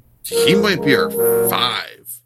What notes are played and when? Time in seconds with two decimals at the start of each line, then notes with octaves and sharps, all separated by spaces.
0.31 F#2 F3 G#3 A#4
0.73 F2 C#3 G#3 A#4
1.14 A#2 F#3 A#4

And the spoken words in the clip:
he might be our five.